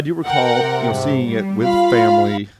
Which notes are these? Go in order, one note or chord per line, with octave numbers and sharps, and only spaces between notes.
A#4 F#5 G5
C3
G#2
G3
F4 F5 B5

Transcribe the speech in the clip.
do recall, you know, seeing it with family,